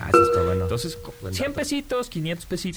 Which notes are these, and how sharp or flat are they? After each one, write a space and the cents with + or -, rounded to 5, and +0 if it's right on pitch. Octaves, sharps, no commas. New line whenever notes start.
A#4 +40